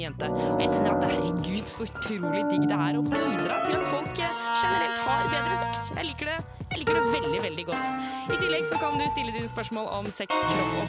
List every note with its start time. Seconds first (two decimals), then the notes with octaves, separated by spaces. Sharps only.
0.20 D#3 F#3 A#3 B3 D4
1.95 F6
2.23 D4
2.58 D3
3.12 C#4 D4 A4 C#5 E5
3.26 F4 D#5
3.50 D#5 E5
3.65 D3 F#4
3.81 B3 D#4 C#5
4.19 A#3 A#5
6.87 A#4
7.72 C4
8.29 A#4
8.75 A5
10.30 D#4 F#4 C5
10.47 E3 A4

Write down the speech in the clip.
jente. Og jeg kjenner at herregud, så utrolig digg det er å bidra til at folk eh, generelt har bedre sex. Jeg liker det, jeg liker det veldig, veldig godt. I tillegg så kan du stille dine spørsmål om sex, kropp og